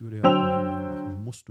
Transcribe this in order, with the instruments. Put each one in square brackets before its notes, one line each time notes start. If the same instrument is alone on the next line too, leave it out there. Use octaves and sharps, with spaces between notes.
[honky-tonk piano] D3 F#3 C5 G5 E6 F7